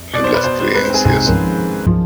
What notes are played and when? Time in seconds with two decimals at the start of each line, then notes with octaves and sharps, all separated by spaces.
0.13 B2 D5
0.24 C5
0.28 B3
0.34 B4
0.44 B2 C5
0.59 G3 C5
0.74 G#2 B4
0.84 C5
0.90 C4 G#4
1.04 G#2 G#4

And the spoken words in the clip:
en las creencias